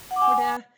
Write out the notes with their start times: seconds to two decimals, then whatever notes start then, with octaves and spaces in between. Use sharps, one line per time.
0.11 F#5
0.16 D6
0.22 G#5